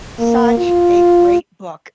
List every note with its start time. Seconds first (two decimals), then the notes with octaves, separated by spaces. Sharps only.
0.19 A#3
0.57 F4